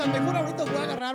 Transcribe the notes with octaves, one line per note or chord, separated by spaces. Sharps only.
C3 D#3 F3 A3 C#4
F3 G#3 A#3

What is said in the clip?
a lo mejor ahorita voy a agarrar